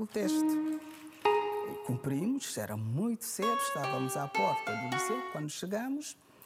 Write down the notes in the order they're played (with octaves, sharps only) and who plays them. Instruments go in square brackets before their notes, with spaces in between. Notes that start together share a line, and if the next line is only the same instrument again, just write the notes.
[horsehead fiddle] D#4
[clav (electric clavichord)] G#4 A#5
[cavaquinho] C#5
G4
A4
F5
F#4